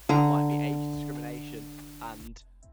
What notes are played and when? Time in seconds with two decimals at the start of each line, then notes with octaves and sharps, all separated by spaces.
0.09 D3 A#5